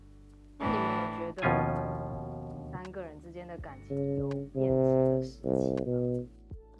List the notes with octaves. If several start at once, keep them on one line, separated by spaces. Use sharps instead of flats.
A2 E3 D4
D#2 B2 F3 C#4 F4 G#5
C#3
C3
C2
B2